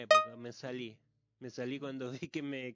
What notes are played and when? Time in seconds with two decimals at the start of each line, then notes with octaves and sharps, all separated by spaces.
0.11 D#5 D#6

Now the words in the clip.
época. Me salí. Me salí cuando vi que, me,